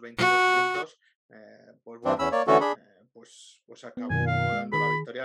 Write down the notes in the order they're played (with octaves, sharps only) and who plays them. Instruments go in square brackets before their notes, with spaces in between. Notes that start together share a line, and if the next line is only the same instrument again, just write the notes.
[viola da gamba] F#4
[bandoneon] G2 E3 C4 D4
E2 C#4 B5 E6
A#3 C#5 D5
D3 E3 A3 C#4 F#4 A4
D4 G#4 B5
[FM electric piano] B3
[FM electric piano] F#2 B2 D#3 [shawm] G#5
[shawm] F5
[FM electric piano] G#3
[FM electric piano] D#3 G#4 [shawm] B5